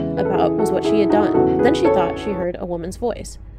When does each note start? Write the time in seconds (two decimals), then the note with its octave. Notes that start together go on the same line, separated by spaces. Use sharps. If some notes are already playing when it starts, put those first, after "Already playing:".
Already playing: E2 C#3 E3 G#3
0.17 B4
0.25 A4
0.34 E4 G#4
0.59 F#4 A4
0.85 E4 G#4
1.10 D#4 F#4
1.34 E2 C#3 F#3 F#4 A4
1.59 G#4 B4
1.85 A4 C#5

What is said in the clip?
about was what she had done. Then she thought she heard a woman's voice.